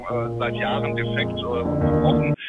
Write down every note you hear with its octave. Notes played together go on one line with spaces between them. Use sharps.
A#2
A#2
G#3
G#3
A#2
A#2
G#3
F2
F2
F2
D3
D#2
D3
D3